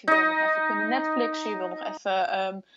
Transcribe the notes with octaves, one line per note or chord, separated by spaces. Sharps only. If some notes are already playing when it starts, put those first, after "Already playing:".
D#4 D#5